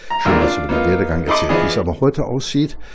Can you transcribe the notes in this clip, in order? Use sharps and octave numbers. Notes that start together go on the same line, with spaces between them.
A#5
A1 G2 A#2 G#3 A#4 E6
D4 F4
A#3 B3 D#4 F4
D#4 A4 D#5 B5 C6 D6
E3 F3 B3 D4 G#4 D#5